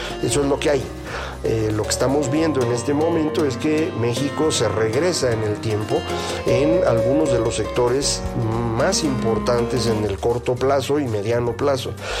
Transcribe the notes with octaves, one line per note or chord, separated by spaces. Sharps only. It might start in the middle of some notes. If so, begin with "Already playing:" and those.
Already playing: A#2 F3
F4
C3 F#3
D#3
C3
D#3
A#2 F#3
F3
A#2 A#3
F3
C3
F3
C3 C4
D#3
C3 D#4
D#3
C3 F4
F4
F3 G#4
C5
A#2 C#5
F3
C3 C#5
C#5
D#3 C5
A#2 F#3
F3
C3 G#3
A#3
G#3
F3
A#2 A#3
G#3
F#3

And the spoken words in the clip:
Eso es lo que hay. Eh, lo que estamos viendo en este momento es que México se regresa en el tiempo en algunos de los sectores más importantes en el corto plazo y mediano plazo.